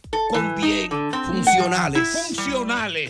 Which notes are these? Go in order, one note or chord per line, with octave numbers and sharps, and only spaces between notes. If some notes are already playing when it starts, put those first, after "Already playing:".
A4
E3
D#4
D3
C4
F#5
F3
E4
G3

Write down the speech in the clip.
con bien. Funcionales. Funcionales.